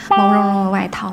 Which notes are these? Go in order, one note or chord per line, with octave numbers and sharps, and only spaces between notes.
G4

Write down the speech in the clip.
毛茸茸的外套。